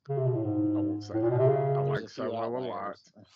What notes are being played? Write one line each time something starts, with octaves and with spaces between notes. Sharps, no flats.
C#3
C3
B2
A2
G#2
A2
A#2
B2
C3
C#3